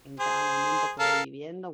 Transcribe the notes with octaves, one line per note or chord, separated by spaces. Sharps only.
G#4 C5
A4 A#4 F5